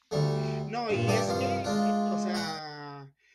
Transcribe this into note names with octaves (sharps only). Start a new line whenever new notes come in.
D2 G3 A3
G2 A#2
G2 G4 A4 D5 E5 G5
C2 G2 F3 F5
G#3 D4 F4
F#5 G5 C#6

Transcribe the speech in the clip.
No, y es que, eh, o sea,